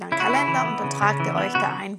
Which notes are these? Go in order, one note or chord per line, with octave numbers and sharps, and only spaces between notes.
C#3 E4
F#4
C#3 E4
E3
B3
C#3
C#3
E3
B3
C#3 F#4